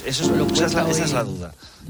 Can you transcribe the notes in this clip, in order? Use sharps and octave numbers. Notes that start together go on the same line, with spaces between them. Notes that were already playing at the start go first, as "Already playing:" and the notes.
G2 E3 A3 C#4 F4